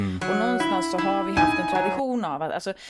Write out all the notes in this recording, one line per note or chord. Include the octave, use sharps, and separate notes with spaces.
F#3
E4
E4
D#4 G#5
F#3